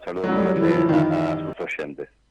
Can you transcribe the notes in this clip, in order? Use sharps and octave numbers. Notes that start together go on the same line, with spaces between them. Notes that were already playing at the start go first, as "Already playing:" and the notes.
F#3
G3
F#3
E3
F3
E3
D#3